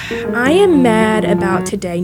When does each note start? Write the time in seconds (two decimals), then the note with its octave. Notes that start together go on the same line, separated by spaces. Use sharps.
0.11 A#3
0.25 G#3
0.28 A3
0.46 F#3
0.73 F3
1.00 F#3
1.12 F3
1.26 F3
1.38 F3
1.52 F#3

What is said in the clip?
I am mad about today.